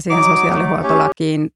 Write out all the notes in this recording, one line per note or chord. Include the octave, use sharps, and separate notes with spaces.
F#3 D#4 D6
A3
C#4 G4